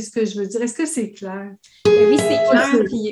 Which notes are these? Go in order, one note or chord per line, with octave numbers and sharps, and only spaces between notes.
G#4
E5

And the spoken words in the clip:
ce que je veux dire. Est-ce que c'est clair? Ben oui, c'est clair.